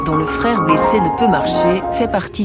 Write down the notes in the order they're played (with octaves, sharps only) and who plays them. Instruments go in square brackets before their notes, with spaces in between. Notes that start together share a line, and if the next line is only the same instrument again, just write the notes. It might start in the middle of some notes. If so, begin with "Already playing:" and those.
Already playing: [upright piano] C#6
C#6
F6
D#6
[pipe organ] F3 G#3 C4 [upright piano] C#6
[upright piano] C6
A#5
G#5
F#5
[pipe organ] F3 C4 D#4 [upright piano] D#5
[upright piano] D#5
D#5
F5
F5